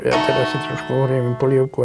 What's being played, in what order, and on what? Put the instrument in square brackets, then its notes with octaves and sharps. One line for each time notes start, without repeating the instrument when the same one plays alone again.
[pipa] A3 D#4 F#4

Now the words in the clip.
ja teraz si trošku hovorím polievku